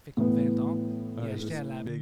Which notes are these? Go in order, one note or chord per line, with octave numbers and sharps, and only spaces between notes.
A2 E3 B3